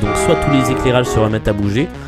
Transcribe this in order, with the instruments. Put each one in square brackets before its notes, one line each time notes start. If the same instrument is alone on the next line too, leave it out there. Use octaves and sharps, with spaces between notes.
[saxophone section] G#3 G4 [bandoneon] D#5 F5 D6
[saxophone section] G#2 G4
[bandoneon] D4
[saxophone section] E2 [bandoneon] F#4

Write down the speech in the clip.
Donc, soit tous les éclairages se remettent à bouger,